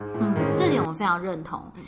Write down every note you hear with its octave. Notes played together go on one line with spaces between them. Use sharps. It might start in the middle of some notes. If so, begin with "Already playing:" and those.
Already playing: G#2
A2
G#2 D#3 G#3 C#4
F#2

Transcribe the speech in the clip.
嗯，这点我非常认同。